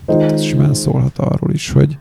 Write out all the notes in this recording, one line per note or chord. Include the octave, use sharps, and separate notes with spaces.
D#3 G#3 F4 C5 D#5